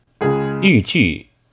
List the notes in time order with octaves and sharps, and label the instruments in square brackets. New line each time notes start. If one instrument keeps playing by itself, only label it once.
[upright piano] C#2 C#3 G#3 G#4